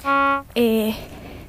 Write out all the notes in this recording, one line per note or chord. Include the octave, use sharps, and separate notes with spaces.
C#4